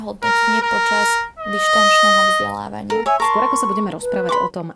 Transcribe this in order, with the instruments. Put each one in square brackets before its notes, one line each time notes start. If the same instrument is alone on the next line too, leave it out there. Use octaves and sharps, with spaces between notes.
[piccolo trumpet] A#4
A#4
D#5
[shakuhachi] A4 [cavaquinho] A#4
[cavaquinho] C#5 E5 [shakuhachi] G#5
[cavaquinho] A#4 A5 C6 [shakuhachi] C#6
[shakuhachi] B4
[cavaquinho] B5 C6 D6